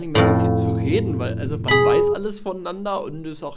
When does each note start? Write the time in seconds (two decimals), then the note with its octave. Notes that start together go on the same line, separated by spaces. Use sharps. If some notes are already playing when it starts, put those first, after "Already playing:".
0.15 F2 A2
1.68 G#4 B5